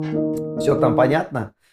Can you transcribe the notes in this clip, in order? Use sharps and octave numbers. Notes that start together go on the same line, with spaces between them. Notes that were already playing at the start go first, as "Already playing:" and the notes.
Already playing: D#3
A#3 D#4 A#4 D#5
D#3
A#3 D#4 A#4 D#5
D#3